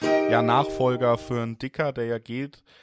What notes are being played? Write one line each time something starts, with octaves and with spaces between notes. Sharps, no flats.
D#4 G4 A#4 B4 D#5 G5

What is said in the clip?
ja, Nachfolger für einen Dicker, der ja geht